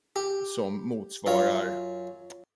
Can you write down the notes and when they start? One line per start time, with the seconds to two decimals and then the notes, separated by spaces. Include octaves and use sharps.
0.16 G4
1.26 F#2 F4 C#5